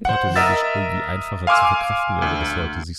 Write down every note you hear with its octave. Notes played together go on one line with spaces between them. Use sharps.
C5 F#5
A#4 D#5 E5 E6 A6
F5 G#5 C6 D6 E6 F6
D2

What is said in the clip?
pathologisch irgendwie einfacher zu verkraften wäre, dass Leute sich